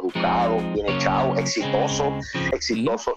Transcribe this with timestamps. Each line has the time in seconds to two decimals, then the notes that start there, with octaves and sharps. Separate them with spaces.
0.15 F3 G#3 C4 D#4
0.88 C#3 F#3 A#3 C#4 C#5
1.61 C#3 G#3 C4
2.35 C#3 F3 C4